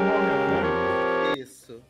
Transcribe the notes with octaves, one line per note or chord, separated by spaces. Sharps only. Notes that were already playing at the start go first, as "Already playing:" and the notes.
Already playing: G#3 C#4 G4 A#4
F3 C4 G4 A#4 C#5